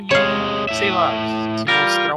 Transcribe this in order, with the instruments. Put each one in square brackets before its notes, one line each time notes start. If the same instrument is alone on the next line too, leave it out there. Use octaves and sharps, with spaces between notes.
[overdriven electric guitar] C3 G#3 [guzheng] C#5 F5
[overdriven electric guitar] A2 E5
[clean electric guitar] G3 A#4 [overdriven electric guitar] F4